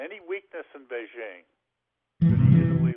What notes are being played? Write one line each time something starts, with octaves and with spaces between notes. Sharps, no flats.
E3
A2
C3
G2
E3